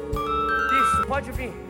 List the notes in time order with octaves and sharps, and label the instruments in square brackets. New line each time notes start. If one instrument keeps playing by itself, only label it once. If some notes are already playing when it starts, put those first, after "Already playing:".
Already playing: [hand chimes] D4 A4
D6
E6
G6
F6
E6
D6